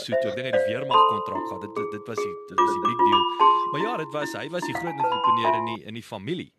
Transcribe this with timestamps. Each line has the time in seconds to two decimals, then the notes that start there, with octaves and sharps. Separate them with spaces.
0.12 C5 E5
0.53 C5 D5 F5
0.91 B5
0.94 A4 A5 C6
1.35 E4
1.77 G#4
2.18 G#4
2.58 F4 D6
2.85 D6
2.99 F4
3.12 B5 D6
3.40 G#4 A5 C6
3.80 E4
4.22 E4
4.62 E4
4.75 F5
4.87 G#5
5.00 B4 A5
5.12 B5
5.24 A5 C6
5.44 F4 E5 G#5